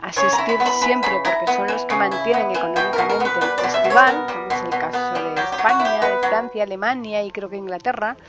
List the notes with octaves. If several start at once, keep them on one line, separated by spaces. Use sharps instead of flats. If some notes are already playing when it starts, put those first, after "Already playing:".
C#3 C#5
A#5
E4
B5
B3
B5
E3 B5
C#3 B5
E4 A#5
B3
E3
C#3
E4
B3
E3
B2 G5
A#4
B2
A#4
B3 B4
G3 B4
D5
B2
E5
B2
C#5
B3 A#4
G3
B2
B2
B3
G3
F#3 G4
G4
F#3
F#4
E4
G4
B3 B4
F#3